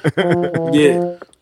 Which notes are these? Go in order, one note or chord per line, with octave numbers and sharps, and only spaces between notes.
F3
E3
F3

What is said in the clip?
Yeah.